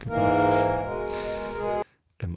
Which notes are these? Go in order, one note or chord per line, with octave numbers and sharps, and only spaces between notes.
G#2 E3 A#3 A#4
B2 G#3
B2 G#3 G#4